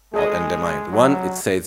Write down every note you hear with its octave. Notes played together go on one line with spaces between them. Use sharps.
G#3 G#4 A4 D#5
F#3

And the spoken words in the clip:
and the mind. One, it says